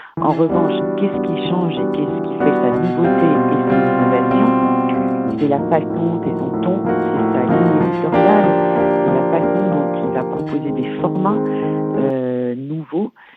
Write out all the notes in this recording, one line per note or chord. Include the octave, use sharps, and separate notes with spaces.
E3
G3 B3 D4 F#4
E3
G3 B3 D4 F#4
E3
G3 B3 D4 F#4
E3
G3 B3 D4 F#4
B2
G3 C4 F4
B2
G3 C4 F4
B2
G3 C4 F4
B2
G3 C4 F4
A2
F3 A#3 D#4 F#4
A2
F3 A#3 D#4 F#4
A2
F3 A#3 D#4 F#4
A2
F3 A#3 D#4 F#4
F3
A#3 D4 G4
F3
A#3 D4 G4
F3
A#3 D4 G4
F3
A#3 D4 G4
D#3
G#3 C4
D#3
G#3 C4
D#3
G#3